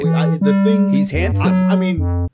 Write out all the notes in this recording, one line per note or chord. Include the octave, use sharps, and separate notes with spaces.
E3
G3
E2
G2
F#3
F2